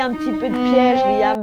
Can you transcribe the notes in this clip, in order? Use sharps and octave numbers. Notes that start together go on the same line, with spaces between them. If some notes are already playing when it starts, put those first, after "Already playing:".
D#4
B3
C4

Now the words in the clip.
un petit peu de piège, Liam,